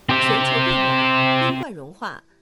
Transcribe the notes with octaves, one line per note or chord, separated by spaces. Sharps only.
C4 G4